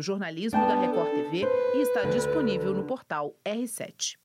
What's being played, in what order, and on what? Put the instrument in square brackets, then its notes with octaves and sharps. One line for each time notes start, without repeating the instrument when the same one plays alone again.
[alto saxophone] B3 [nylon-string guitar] D4 G5 A5
[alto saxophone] A4
[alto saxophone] B4 [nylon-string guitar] C5
[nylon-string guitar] D2 D3